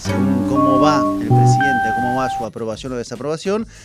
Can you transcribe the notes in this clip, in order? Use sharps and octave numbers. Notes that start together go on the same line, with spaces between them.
G2 C#4
D#5 C#6
B2 G5
G6